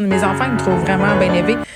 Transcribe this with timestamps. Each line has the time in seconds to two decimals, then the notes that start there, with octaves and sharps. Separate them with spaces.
0.11 F#2 G#4
0.26 C#3
0.40 C#3
0.56 F#2
0.70 D2 A4
0.85 D3 A4
0.99 D3 B4
1.08 C#5
1.14 D2 B4
1.28 D2 D4
1.43 D3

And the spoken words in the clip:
Mes enfants, ils me trouvent vraiment bien élevé.